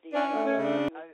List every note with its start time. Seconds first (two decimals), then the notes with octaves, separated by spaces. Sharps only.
0.13 C#4 D4
0.29 D4
0.35 A3
0.45 C#4
0.56 C#3
0.62 D4